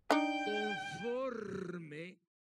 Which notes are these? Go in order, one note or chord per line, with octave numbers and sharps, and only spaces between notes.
D4 D#4 G5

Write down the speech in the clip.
conforme